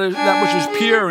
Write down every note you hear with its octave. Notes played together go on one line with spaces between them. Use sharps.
D4 G#5
G#4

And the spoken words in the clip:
is, that which is pure